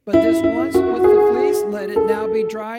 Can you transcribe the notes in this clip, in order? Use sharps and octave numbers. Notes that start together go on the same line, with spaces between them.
E4
E4
F#4
G#4
A4